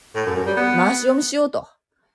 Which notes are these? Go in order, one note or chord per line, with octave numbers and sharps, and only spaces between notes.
A2
F#2
F#2
G3
B3